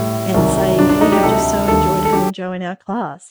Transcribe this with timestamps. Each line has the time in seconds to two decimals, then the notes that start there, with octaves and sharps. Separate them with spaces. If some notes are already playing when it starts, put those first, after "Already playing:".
Already playing: A2 G3
0.34 C2 C3 D#3 F#3
0.78 G2 D3 F#3 D4
0.89 D4
1.01 D#4
1.12 G4
1.23 D2 C3 F#3 A4
1.68 D#2 D3 G3 A4
2.05 A4
2.13 D3 F#3 G4